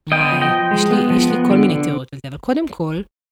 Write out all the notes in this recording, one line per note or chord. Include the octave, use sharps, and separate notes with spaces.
B3 D#5 G5
F3
D#5 G5
F3
G#3
B3
F3
B3
D3
D3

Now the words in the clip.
איי, יש לי, יש לי כל מיני תיאוריות על זה, אבל קודם כל,